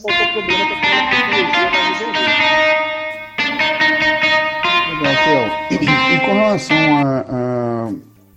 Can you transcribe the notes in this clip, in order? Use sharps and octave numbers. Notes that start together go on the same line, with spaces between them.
F4
D#4
D4
C4
B3
D4
F4
D#4
D#4
D4
D#4
D4
D#4
D#4
D#4
D#4
F4
D#4
C4
D4